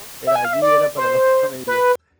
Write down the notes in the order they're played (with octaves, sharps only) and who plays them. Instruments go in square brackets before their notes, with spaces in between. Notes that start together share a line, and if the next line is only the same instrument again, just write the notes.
[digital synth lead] E5
G#5
F5
E5
D5
C5
B4